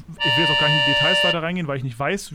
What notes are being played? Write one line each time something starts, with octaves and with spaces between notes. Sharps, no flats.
D5 A#5